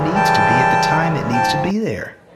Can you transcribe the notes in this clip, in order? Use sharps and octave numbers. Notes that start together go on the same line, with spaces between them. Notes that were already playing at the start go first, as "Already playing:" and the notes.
Already playing: F#2 C#3 E3 G3
G5 A5
G#2 F3 G5 A5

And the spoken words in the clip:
needs to be at the time it needs to be there.